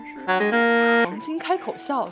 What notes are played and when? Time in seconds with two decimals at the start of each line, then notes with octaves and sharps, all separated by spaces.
0.28 F#3
0.40 G#3
0.52 A#3